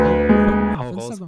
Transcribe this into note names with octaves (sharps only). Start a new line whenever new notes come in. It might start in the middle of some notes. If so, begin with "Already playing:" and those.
Already playing: D2 B4
G#3